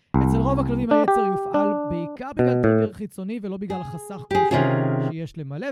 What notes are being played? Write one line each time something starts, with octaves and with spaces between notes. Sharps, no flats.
C2
D4
G4
D4
B2
A2
G#4
G4 G#4
C3 D#3 C#4 F4 G#4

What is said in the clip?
אצל רוב הכלבים היצר יופעל בעיקר בגלל טריגר חיצוני ולא בגלל חסך כלשהו שיש למלא,